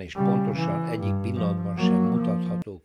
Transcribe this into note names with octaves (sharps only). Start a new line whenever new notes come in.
C#3 G3
E3
G2
F3
F#3 A#3
F3